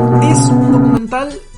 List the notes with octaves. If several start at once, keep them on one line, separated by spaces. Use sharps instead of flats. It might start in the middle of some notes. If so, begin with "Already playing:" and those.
Already playing: B2 A#3 D#4
B2
C#3
B3
C#3